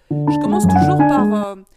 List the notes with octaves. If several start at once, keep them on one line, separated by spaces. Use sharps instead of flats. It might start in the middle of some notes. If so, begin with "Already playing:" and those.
D3
D4 A5
G#3
G#5
F#2
G#5
F#5
D3
D4 G#5
G#3